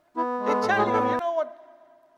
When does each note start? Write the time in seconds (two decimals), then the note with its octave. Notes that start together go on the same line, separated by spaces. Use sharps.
0.16 B3 E4
0.39 G#3
0.47 A4
0.62 A2 A4
0.78 G#4
0.86 B3
0.93 A4